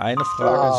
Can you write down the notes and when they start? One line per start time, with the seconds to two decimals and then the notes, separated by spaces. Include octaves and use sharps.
0.17 C6 D#6
0.41 F#4 C5